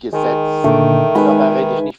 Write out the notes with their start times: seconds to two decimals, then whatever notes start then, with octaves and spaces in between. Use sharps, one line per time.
0.13 D#3 G#3
0.64 A#2 D3 A3 D6
1.15 G#3 D#4 B4 E5 G#5 B5